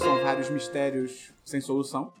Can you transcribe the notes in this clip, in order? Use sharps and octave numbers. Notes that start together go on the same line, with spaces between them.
A#3 F4 C5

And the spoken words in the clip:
são vários mistérios sem solução.